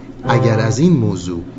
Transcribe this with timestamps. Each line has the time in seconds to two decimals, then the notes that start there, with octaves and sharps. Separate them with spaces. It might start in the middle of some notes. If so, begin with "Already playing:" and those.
0.24 C3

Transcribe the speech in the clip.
اگر از این موضوع